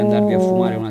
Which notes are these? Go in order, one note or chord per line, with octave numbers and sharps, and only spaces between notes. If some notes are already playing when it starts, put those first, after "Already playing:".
Already playing: G#3
F#3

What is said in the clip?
andarvi a fumare una